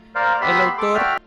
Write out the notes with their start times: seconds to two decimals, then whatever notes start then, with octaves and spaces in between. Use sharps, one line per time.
0.15 A#4 C5 D5 F5
0.41 B3 G4 E5 B5 C6
0.78 A4 C6 D6
0.94 A3 F#4 D5 E5 G5 F6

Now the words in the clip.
El autor